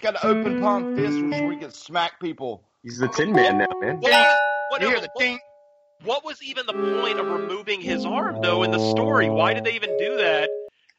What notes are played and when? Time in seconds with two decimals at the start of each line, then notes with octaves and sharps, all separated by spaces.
0.23 A3
0.46 B3
0.98 D3
1.32 D4
3.03 C#6
3.34 F#4
4.11 D5 G#5 A#5 F#6
6.73 G#3 C#4 G4 E5
7.84 G#3 A#3 C4
8.29 A2
9.84 G#4 C#5 D#5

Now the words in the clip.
got an open palm fist, which where he can smack people. He's the Tin Man now, man. what was, what, You hear no, the what- ding? What was even the point of removing his arm though in the story? Why did they even do that?